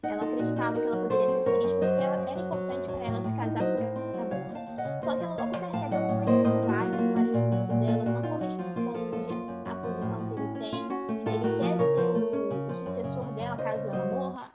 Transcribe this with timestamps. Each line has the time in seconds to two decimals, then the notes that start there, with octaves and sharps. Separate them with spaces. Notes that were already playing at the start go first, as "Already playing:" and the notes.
0.03 D#4 D#5 F#5
0.21 D#4 F4 A4
0.39 A#2 F#4
0.56 D#4 F#4
0.74 D#4 F#4 A#4
0.93 F#3
1.10 F#3 A4 C5
1.28 C4
1.46 F#2 A#4 C#5
1.64 F#2
1.82 F#3 C5 D#5
1.99 D#3
2.17 F#2
2.35 F#3
2.52 F#3
2.70 F#2
2.88 F#3
3.06 A2
3.24 A2
3.42 D#4
3.60 F#3 C5 D#5
3.77 A2
3.96 C4
4.13 F#3
4.31 C#3 C#5 F5
4.49 D#2
4.55 F5 A5
4.67 D#2
4.78 D#5 F#5
4.85 C#3
5.02 D#2 C5 D#5
5.20 F3
5.38 D#2 C#5 F5
5.56 F3
5.73 A2 F5 A5
5.91 F#3 D#5 F#5
6.09 A2
6.27 A#3 C5 D#5
6.44 A2 C5 D#5
6.62 A#3
6.69 F#4
6.80 F#3
6.93 F4
6.98 A#3
7.16 A#3 F#4
7.34 A#2
7.52 F#3 F#4
7.70 A#2
7.88 A#3 F4 A4
8.06 A#2 F#4
8.23 D#4 F4
8.41 F#3 F#4
8.59 F3 F4
8.76 A#3 F4
8.94 F3 F4 A4
9.12 F#2 F4 A4
9.30 A#3 F4
9.48 F#2
9.65 F#2 F#4
9.83 F3
10.02 A2
10.19 A2
10.37 C#4
10.55 C#4
10.73 C#4 F4
10.90 C#4 F#4
11.09 A3
11.26 A2 F4 A4
11.44 A3 F#4 A#4
11.62 F3
11.79 C#3 A#4 C#5
11.97 F3
12.15 A3
12.33 C#4
12.50 C#3
12.69 F3
12.86 F#2
13.04 C#3
13.22 C#3
13.40 F#2
13.58 C#3 C5 D#5
13.75 C#3
13.93 F#3 C5 D#5
14.11 F#2